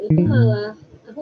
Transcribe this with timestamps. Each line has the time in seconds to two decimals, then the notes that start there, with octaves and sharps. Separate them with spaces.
0.10 D#3
0.18 F3
0.26 A2
0.33 A#2